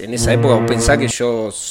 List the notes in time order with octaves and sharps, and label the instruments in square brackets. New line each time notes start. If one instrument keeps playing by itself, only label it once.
[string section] A#2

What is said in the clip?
En esa época vos pensás que yo